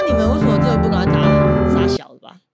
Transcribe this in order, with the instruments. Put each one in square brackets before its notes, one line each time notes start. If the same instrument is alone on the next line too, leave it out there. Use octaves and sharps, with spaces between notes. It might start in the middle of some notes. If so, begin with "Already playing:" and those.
Already playing: [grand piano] D5
F1
F1
D3
F2
F1
F1
D3
D2 D5
E1
E1
C3